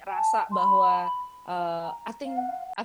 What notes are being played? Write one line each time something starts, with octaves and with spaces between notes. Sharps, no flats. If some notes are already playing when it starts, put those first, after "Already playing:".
G#5
A5
C6
B5
A#5
F5
F#5
F5